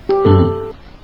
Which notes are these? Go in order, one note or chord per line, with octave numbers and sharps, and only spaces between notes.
G4
A4